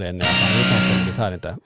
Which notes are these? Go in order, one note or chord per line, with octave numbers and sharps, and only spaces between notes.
B1 A#4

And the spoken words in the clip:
Lenny, alltså han har ju inte haft det roligt här inte.